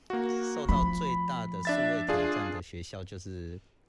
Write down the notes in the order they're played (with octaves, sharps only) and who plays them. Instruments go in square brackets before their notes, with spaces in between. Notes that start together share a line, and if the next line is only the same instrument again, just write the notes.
[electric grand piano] A#3 F#4
[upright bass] F3 A3 [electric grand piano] B5
[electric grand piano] D4 E5 A6
D4 F4 G#4